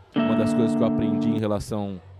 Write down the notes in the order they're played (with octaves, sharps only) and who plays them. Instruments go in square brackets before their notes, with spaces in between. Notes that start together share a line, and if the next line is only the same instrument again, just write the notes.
[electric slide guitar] D3 A#3 E5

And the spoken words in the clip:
uma das coisas que eu aprendi em relação